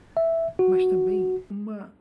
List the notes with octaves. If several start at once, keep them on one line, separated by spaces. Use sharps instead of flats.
E5
F#4